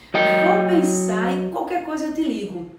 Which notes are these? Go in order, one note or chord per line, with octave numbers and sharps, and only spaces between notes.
F#3 D#5 G5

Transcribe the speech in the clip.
Vou pensar e qualquer coisa eu te ligo.